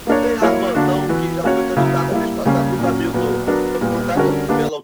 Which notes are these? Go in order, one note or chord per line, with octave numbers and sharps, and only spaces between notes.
A#3 D4 A#4 C#5
F#3 A#3 E4 A#4 C#5
D3 A#3 D4 F#4
E3 B3 F#4 B4
A#3 C#4 F#4 C#5
C#3 F#3 A#3 E4
G3 A#3 E4
C#3 G3 A#3 C#4
A#2 F#3 C#4
A#2 F#3 B3
F#3 B3 D4 A#4
A#2 G3 B3
D3 G3 C#4 F#4 A#4
D3 A#3 D4 G4 B4